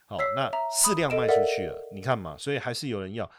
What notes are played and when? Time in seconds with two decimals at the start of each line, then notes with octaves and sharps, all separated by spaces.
0.19 C#5 E6 B6 C7
0.53 E5 A#5
0.84 B5 D#6
1.10 A4 D#5 D7 E7
1.28 A4 A#4 D5 E5 F#5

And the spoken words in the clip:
好，那四辆卖出去了，你看嘛，所以还是有人要。